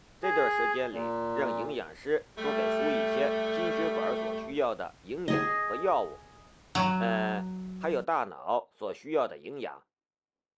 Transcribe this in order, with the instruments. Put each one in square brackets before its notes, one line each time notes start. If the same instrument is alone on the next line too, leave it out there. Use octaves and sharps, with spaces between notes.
[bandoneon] G#4
A#2
[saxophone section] G3 A3
[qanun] G#4 D#5
[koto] F#3